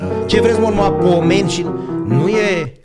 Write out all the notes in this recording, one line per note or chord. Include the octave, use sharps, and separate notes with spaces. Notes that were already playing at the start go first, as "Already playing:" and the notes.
Already playing: F#2
A3
F#2 A#3
A3
D#3 F#3
F3
C3 E3
F3
C3 F#3
E3
F3 G#3
F#3